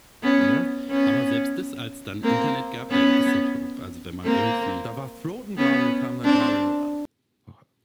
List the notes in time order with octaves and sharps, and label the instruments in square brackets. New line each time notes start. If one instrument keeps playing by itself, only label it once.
[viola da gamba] B3 C#4
B3 C#4
A#3 C4
B3 C#4
A#3 C4
B3 C#4
C4 D4